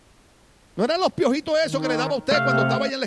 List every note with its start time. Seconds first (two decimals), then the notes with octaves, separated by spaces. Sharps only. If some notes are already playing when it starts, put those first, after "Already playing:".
1.64 D#3
2.31 C3 A3 F5